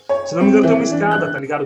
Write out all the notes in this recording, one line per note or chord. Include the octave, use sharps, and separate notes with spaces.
C#5
C4
E3
D4
F#6